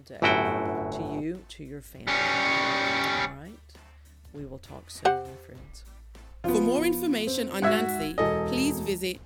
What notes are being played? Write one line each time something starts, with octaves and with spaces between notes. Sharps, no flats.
G1 F#2 A2 E4 F#4 G5
G3 C#4
G4 C5 F#5
F3 B3 F4
C4
G#2 F#4 E5 F#5 G#6
E1 A4 D#5 G#5